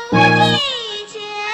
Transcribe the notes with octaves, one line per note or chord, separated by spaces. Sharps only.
A#2 F3 A#3 D#4 G#5